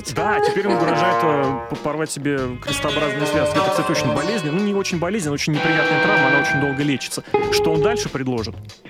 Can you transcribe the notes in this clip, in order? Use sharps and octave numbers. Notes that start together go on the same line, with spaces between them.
G#4
A#2
C#4
G#3
D3
F#3
C5
D3
F#4
D#3 E3 G5
G#4